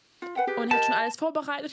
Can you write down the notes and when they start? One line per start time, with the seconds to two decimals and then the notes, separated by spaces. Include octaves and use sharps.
0.22 F4
0.36 B4 F#5 G5
0.47 G4 G#4 B4
0.71 G4 A#4 D#5 A5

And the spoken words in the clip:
und hat schon alles vorbereitet.